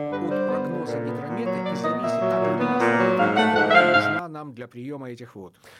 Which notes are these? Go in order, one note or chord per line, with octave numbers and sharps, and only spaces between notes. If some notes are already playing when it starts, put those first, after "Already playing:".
Already playing: D3
G2 B4
G3 C5
B3
D3
A#2
B3
A#2
F#3 C#5
A#2 D5
B3 D#5
A#2 E5
F#3
A#2
B3
A#2
F#3
G#2 F5
A3 F#5
G#2 F#5
E5
F3 F5
G#2 F5